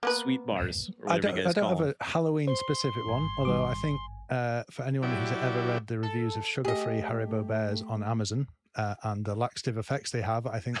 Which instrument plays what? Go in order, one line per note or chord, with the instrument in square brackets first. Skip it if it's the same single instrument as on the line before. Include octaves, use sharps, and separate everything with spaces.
[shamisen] A#3 B3 B4
[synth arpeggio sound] C5 [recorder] C6
[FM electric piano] G#1 G2 G#5
[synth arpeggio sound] D#3 G3 D6
[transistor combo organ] F#3 E4 G4 D5
[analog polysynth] A4
[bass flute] A3 [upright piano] G4 [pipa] G#4 D#5